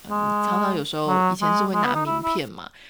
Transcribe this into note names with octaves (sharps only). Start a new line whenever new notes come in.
G#3
F#3
G#3
G#3
B3
D#4
E4
E4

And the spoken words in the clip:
你常常有时候以前是会拿名片嘛，